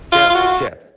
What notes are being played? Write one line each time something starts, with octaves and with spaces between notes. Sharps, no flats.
F4
F4
F#4